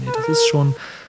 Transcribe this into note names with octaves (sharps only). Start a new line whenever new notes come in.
B4
A4
A#4